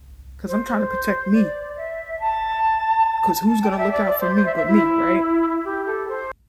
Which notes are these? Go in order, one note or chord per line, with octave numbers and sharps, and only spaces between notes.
C5
A4
C5
D5
E5
A5
A5
G5
D5
E5
D5
D5
C5
C5
E5
E5
E4
G4
A4
C5